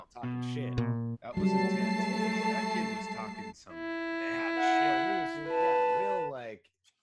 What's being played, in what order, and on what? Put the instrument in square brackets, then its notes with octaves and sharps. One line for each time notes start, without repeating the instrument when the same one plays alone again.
[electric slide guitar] B2
[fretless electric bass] A#2
[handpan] F#3 G3 [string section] A3 A5 C7
[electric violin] E4
[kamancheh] F#5
B4 A5